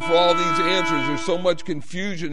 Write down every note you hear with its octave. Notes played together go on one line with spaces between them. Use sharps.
D4 E4